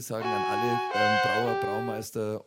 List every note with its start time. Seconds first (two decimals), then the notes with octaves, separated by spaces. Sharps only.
0.20 F#4 G#5
0.93 C5 F#5
1.44 G4